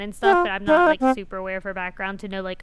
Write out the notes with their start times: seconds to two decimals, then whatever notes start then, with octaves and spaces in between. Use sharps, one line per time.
0.24 G4
0.33 F4
0.67 D#4
0.77 F4
0.87 D#4
1.00 C4